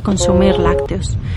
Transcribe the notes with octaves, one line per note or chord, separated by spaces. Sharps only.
F3
C#3